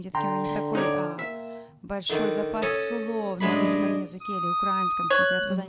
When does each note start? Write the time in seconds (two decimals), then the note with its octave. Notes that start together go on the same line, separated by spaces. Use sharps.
0.15 D3 G5 A#5 C6
0.75 D#4 C#5 D5
1.19 A#3 E5
2.10 D3 D#3
2.62 C#4 A4 D#5
3.41 A1 G#3 D4 D#5 B5
4.23 D#6
5.10 C#5 F#6